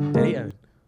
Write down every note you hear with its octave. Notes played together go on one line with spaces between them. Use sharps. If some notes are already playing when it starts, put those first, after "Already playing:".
Already playing: D3
D3 G#3 A#3